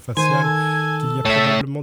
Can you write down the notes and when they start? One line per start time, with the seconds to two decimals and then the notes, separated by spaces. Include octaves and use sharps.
0.17 D#3 C5 G#5
0.43 A4
1.25 A3 C#5 E5 A5